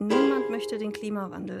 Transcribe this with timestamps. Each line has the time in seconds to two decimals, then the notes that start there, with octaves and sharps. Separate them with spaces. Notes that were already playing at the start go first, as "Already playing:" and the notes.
0.10 E4 G4 G#4 A#4 C5 F5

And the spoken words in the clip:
Niemand möchte den Klimawandel.